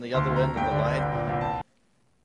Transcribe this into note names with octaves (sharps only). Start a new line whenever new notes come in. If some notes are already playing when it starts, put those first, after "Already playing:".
D2 C6
D2
A#5
D2
G2 G5
D3
G1
C2
A#2
C2
A5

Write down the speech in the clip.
the other end of the line.